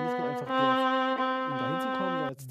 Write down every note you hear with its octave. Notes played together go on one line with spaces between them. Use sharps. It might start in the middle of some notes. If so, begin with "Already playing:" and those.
Already playing: B3
C4
C4
C4